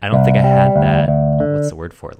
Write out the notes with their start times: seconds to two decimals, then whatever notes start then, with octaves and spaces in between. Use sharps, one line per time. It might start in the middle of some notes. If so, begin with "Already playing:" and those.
0.13 C2
0.44 G3
0.76 D2
1.08 D2
1.40 D3